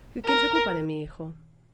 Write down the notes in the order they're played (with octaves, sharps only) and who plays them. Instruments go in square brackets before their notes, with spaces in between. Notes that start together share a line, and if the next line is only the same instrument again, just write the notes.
[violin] A#4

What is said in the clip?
¿quién se ocupa de mi hijo?